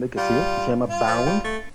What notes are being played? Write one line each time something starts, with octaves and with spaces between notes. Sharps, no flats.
G3 F4
F4
F3
G3
A3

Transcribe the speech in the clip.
de que sí, que se llama Bound.